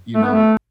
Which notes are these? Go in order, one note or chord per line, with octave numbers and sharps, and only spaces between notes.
A3
B3
A3